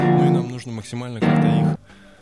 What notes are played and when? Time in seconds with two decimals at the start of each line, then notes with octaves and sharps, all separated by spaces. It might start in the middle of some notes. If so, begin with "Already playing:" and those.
Already playing: D3 F3 A#3 D4 F#4
1.22 G2 D#3 F#3 A#3 D4